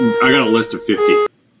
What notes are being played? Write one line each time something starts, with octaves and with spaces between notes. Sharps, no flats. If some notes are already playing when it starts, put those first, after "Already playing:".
Already playing: A#4
G#4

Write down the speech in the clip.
I got a list of fifty.